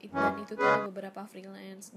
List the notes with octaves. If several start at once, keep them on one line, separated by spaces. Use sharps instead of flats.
F#2 E3 C#4
C#3 G#3 C#4 G#4 B4